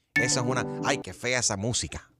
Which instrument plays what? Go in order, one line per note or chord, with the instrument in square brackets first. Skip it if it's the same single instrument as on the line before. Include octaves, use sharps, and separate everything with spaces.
[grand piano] D3 [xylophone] A6 C#7
[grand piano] B3
G3
D4
D3